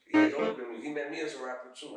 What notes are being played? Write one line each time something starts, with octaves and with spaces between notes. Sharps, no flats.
A2 D#4
F3 A3